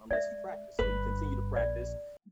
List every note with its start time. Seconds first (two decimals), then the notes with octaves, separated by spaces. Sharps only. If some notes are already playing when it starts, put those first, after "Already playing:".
0.11 G#3 D5 E5
0.79 G1 G2 B4
1.56 A#1 D5